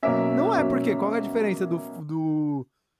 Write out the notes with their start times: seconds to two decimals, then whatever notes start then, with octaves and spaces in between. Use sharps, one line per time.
0.03 B2 F#3 A#3 C#4 E5
0.55 B2 F#3 A#3 C#4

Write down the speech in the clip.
Não é, porque qual é a diferença do, do,